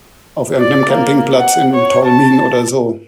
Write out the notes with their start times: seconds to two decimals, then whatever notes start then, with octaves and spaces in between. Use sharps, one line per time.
0.59 D5
0.92 A#3
1.39 F#5
1.74 C#5
2.06 A5